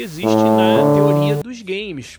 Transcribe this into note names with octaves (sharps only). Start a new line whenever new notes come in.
A2
D3